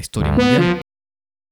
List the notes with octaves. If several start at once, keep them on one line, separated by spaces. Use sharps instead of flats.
D2
B3
F3